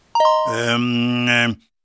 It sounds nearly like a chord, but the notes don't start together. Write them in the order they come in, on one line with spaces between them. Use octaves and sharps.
A#5 D#5 C6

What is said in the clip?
Em, eh,